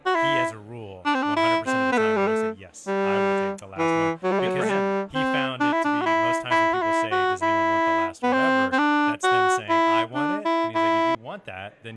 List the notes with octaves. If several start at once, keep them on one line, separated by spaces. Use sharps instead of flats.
F#4
E4
D4
C4
D4
E4
C4
B3
A3
G3
A3
G3
E3
F#3
G3
F#3
A3
G3
C4
D4
E4
D4
F#4
E4
E4
F#4
E4
F#4
E4
B3
C4
C4
D4
F#4
E4
D4
E4
E4